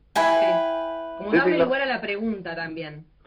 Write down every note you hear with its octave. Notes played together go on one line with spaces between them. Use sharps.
E4 B4 G5 G#5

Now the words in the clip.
sí, como Sí, darle no. lugar a la pregunta también.